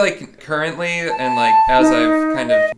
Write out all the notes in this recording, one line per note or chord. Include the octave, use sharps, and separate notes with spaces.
A5
D#4
D#5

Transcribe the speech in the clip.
like currently, and like as I've kind of